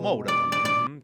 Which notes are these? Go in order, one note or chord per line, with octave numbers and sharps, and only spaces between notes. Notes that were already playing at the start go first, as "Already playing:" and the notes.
Already playing: B2 G#3
D5
D5
D5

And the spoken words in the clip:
Moura también.